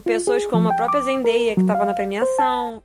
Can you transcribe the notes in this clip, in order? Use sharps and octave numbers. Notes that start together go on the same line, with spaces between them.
F4
G#4
F3
G5
D6
A#4
F#3
F5
C5
A5